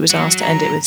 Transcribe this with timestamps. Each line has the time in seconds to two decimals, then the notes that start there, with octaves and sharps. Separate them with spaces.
0.10 F#3
0.41 A#5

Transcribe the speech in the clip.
was asked to end it with